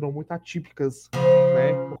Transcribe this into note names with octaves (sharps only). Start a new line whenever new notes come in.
C#3 F3